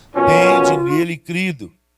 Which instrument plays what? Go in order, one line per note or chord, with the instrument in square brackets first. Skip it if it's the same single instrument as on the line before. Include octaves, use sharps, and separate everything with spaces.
[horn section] B2 F#3 A#3 C#4 [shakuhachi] F4